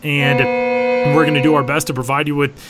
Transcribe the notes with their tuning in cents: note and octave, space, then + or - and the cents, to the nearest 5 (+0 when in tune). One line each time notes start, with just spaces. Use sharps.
B3 -40 B4 +40